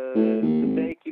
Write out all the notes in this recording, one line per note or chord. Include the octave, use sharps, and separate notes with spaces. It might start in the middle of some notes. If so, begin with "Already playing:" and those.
A2
D#2
G#1